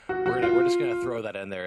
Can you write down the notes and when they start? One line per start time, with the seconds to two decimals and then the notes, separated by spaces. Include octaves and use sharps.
0.09 F#4
0.26 F#4
0.42 F4